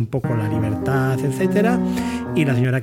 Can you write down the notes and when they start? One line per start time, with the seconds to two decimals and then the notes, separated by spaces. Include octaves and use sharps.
0.24 D#3
0.52 F2
0.81 G3
1.11 C3
1.39 F#3
1.68 E2
1.97 A#3
2.26 B2